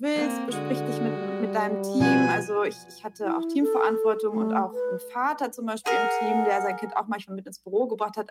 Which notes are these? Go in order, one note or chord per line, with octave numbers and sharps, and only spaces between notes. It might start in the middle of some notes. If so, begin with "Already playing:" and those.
A#3 C4
D3 G#3 F#4
G3
B2 F3 F#4 B4 G#5
E4
A4
A3
B4
G#4 A#4 F#5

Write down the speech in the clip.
willst, besprich dich mit, mit deinem Team. Also ich, ich hatte auch Teamverantwortung und auch einen Vater zum Beispiel im Team, der sein Kind auch manchmal mit ins Büro gebracht hat.